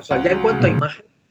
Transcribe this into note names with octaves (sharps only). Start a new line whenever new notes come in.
C#2 F#5
F#3
C#3